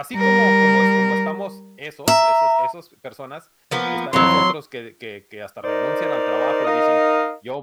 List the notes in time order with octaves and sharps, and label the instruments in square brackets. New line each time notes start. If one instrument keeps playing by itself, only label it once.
[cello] G3 A#4
[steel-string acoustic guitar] E5 [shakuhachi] A#5
[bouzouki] F3 A#3 B3
[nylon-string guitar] F2 E3 [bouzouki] F#3 C#5 [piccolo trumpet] C6
[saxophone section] D#4 A#4 C5 D5
D#4 A#4 D#5 F5